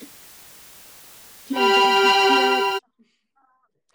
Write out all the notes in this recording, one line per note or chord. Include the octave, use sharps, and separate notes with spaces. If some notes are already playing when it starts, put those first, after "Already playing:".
G4 G5 B5 F6